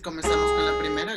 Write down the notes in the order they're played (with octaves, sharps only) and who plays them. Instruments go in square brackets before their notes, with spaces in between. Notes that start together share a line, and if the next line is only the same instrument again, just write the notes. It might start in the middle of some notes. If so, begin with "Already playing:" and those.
[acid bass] C2 [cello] G#4